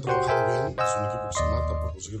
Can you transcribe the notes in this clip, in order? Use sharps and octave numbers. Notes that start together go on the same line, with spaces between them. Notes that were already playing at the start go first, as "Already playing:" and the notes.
F#4 G4 C5 F#5 G5 C6
G#4 A#4 C5 E5 G5 G#5
C5 D#5 F#5 G#5 E6
D#2 D5 D#5 C6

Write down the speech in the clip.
trabajado bien, es un equipo que se mata por conseguir